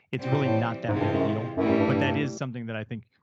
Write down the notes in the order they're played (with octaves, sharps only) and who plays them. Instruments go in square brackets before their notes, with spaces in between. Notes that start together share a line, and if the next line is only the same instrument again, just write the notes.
[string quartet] E3 G3 C4
[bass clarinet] A#2
A2
[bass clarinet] G#2 [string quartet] C3 E3 G#3 C4 F4
[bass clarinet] G2
F#2
[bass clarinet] F#2 [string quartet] A2 E3 G3
[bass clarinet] F#2
G2
G2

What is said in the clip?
It's really not that big a deal, but that is something that I think